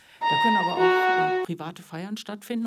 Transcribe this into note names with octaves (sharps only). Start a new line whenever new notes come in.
A#5
F#4